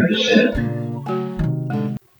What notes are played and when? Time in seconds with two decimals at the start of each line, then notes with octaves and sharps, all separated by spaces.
0.13 A3 C4
0.28 G3 G#3
0.55 A#2 C#3 A#3 D4
1.06 F#3 A3 F#4 G#5
1.39 C3 D#3
1.70 A2 D3 G#3